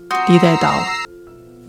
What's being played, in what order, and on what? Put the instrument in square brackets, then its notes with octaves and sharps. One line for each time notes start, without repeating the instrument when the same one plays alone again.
[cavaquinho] F#4 C5 [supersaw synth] A#5 E6 C7 [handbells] C6 D#6 G6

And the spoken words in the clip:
D-Day 到了。